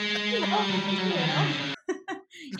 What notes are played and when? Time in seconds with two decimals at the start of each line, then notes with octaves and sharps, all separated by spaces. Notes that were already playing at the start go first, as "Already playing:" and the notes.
Already playing: G#3
0.43 G3
0.69 F#3
0.76 G3
0.87 G3
0.98 F#3
1.09 F3
1.16 E3
1.20 D#3
1.31 D3
1.42 C#3
1.51 D3
1.59 C#3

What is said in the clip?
know, Just a little.